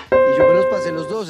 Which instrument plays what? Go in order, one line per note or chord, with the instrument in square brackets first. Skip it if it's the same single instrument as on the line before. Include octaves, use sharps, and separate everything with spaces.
[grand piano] C5
C5